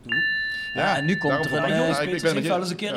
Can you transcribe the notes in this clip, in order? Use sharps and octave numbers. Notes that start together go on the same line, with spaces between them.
A6 F7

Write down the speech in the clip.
toe. Ja, en nu komt er een... vond ik- eh, ben heeft wel eens een keer ja.